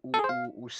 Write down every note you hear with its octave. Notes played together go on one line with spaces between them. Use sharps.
A4
G#4
C5
F5